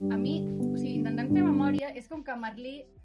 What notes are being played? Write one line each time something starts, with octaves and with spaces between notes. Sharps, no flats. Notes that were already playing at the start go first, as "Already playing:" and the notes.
Already playing: G2 G3
D3
B3
D3
G2